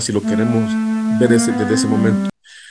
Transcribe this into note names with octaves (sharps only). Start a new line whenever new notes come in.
A3
A#3
B3
C4
G3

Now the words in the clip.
Si lo queremos ver ese, desde ese momento.